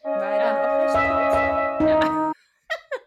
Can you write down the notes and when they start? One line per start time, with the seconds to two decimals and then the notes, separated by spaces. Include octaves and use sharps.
0.04 C#4 D#5
0.94 E5
1.33 E5
1.80 D#4